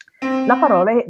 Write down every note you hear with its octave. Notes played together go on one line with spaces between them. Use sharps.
C4